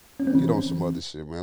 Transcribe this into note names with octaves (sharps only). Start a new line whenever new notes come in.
C#4
C4
E3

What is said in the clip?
we can get on some other shit, man.